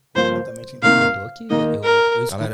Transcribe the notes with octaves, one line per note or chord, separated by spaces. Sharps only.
G2 F3 A#3 F4 C5
C3 D#3 G3 A#3 D#4 F5
D#2 D#3 A#3 D#4 D#5
A#4